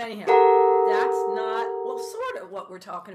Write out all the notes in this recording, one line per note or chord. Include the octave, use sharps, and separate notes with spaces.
G4 A4 A#4 F#5 A#5